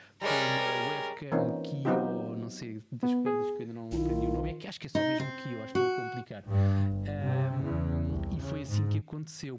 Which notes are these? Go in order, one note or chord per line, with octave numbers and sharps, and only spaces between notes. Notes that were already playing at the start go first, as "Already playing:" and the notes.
G3 G#3 C#4 A#4
E3 A#3 C4 C#4 D#4 F4
F#3 B3 C4 D#4 F4 G4
B3
G#4
B1 D#3 E4 F4
D#4
C4
F#4
G2
G1
C3
E2
C2
C#3
G#2